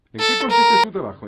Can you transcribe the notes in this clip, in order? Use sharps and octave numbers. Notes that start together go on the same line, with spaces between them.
A4
A#4